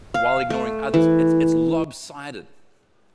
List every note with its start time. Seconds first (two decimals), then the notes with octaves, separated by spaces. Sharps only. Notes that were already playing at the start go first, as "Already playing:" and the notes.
0.14 F5
0.50 A3
0.94 E3